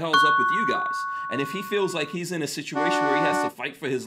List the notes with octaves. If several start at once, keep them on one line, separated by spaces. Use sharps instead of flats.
C#6 F#6
D4 F#4